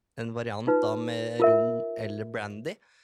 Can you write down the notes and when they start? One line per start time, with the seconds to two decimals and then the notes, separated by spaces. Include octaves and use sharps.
0.67 D#4 F4 B4
1.40 F4 A#4 E5